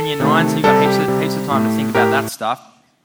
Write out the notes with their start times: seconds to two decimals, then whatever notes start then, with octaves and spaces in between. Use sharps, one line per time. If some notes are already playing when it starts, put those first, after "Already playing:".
Already playing: A4
0.20 C3 D#3 A3
0.64 C3 G3 A4
0.86 G4
1.08 C3 G3
1.51 A2 A3
1.95 A2 A3 G4 A#4